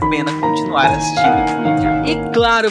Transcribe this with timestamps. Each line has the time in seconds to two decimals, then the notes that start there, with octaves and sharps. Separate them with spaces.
0.02 D#3 B5
0.43 A#3 D#4 A#5
0.83 D#3 G#5
1.17 F5
1.24 A#3 D#4 F#5
1.65 D#3 F5
1.85 F5
2.06 A#3 D#4